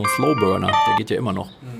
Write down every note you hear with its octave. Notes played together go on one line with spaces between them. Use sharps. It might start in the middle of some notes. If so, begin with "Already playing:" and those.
C5 D6
A#4
D#5
D5 A5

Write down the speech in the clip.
ein Slowburner, der geht ja immer noch.